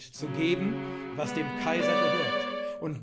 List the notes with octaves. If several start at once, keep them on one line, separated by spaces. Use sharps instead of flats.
C#3 F#3
G3 G#3 B3
C#5 D5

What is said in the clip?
zu geben, was dem Kaiser gehört, und